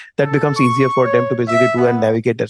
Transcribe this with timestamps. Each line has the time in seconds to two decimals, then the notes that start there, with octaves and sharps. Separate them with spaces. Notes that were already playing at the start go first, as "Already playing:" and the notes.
0.21 A4
0.56 C#6
1.03 C#5
1.47 E5
1.77 B3